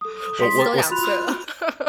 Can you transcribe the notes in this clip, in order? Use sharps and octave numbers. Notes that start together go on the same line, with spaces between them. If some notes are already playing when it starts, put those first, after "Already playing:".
A4 D#6
C6 B6
G5 A6
F4 F#4 B5 C6 F#6 F7